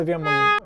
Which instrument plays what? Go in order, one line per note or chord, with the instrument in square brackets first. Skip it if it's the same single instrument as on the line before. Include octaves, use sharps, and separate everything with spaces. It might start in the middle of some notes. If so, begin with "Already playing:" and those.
[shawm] G#4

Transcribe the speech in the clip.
avem un